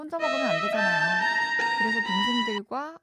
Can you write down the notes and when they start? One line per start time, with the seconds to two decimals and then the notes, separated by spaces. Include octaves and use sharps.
0.20 D#5 E5
0.76 A5 G6
1.22 A#5
1.59 A#5
2.06 B5